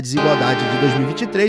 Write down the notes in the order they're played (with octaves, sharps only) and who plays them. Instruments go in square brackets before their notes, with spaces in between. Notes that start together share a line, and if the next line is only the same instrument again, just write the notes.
[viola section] D3 F4 [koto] G#3 [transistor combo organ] G4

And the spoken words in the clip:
desigualdade de 2023,